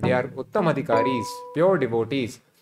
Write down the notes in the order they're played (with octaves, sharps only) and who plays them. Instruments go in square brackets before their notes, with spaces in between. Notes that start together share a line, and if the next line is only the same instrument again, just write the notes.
[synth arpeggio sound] A2 D3 F#3
A3
[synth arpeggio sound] C#4 D7 [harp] B4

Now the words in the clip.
They are uttam Uttamadhikaris, pure devotees.